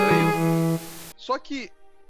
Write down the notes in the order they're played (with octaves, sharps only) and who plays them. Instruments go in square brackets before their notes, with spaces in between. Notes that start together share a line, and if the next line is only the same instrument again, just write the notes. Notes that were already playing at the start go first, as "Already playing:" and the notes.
Already playing: [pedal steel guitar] G3 [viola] G#4
[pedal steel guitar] E3
E3